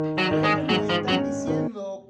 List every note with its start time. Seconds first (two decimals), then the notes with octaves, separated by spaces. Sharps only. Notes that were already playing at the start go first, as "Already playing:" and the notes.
Already playing: D#3
0.18 F#3
0.31 D#3
0.44 G#3
0.69 F#3 G#3
0.89 F3
1.08 F#3 C#4
1.47 D#3